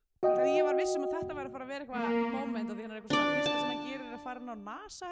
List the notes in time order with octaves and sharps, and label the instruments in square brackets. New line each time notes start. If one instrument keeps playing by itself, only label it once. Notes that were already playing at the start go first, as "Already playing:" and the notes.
[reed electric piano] F#4 D#5 G5
[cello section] A#3
[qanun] D4 D5
A5